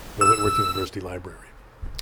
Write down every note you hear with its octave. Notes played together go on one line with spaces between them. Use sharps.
E6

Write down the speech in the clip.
the Whitworth University Library.